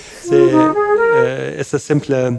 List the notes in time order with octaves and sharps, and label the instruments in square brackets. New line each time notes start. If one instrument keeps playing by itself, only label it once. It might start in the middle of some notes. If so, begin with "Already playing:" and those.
[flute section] F4
D#4
G#4
A#4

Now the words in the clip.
se eh, estas simple